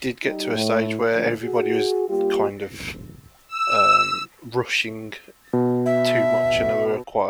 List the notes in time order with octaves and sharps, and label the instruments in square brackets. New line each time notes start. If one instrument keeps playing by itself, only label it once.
[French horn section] G3 D#4
A2
D2 A#2 F3
F#4 G#4
G3 A#3 F4 G4
[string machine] E6
[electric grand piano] B2
[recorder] E5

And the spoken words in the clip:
did get to a stage where everybody was kind of um, rushing too much, and there were quite